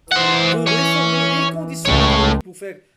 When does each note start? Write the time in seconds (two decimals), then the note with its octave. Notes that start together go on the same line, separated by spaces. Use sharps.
0.12 E3 C5 F#5
0.67 C#5 G#5
1.86 C#2 G#3 A3 C#5